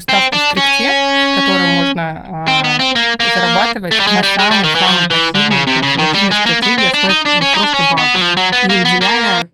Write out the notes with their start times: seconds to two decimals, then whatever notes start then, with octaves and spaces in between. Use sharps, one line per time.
0.09 C4
0.33 D4
0.57 C#4
2.48 C4
2.64 B3
2.79 C4
2.96 A#3
3.20 A#3
3.92 A3
4.00 G3
4.07 G#3
4.23 G3
4.39 G#3
4.51 G3
4.64 D#3
4.75 E3
4.87 F3
5.11 E3
5.35 D3
5.51 C#3
5.67 C3
5.82 C#3
5.98 D#3
6.14 G3
6.31 G#3
6.46 A#3
6.62 B3
6.78 C4
6.94 D4
7.10 D#4
7.26 D4
7.42 C#4
7.54 D#4
7.64 D4
7.74 C#4
7.98 B3
8.15 F#3
8.21 F3
8.37 F#3
8.53 B3
8.70 A#3
8.85 B3
9.01 A#3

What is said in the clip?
ставку в крипте, которую можно а, зарабатывать на самой-самой пассивной консервативной стратегии, освоив вот просто базу и уделяя